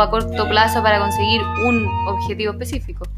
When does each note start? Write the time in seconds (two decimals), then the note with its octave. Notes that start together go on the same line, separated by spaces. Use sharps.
0.33 F#5
0.63 A5
0.90 A5
1.37 D#6
1.55 D#7
1.85 A#5